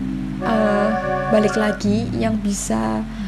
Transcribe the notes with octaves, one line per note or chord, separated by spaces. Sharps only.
C4 D#4
F#4 C#5 D5
C#3
F6 F#6
A2 F#3 B3